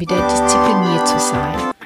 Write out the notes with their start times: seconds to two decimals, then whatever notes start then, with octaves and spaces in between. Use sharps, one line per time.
0.07 B3 D4 G4 D6
0.45 C6
0.81 B3 D4 G4 B5
1.04 A5
1.53 C4 F4 A4 A5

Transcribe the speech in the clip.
wieder diszipliniert zu sein.